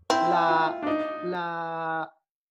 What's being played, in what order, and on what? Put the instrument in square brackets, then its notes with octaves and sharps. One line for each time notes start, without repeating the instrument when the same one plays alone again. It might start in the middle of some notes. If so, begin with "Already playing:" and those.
[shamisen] C4 [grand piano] E4
[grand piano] F4
D4
D#4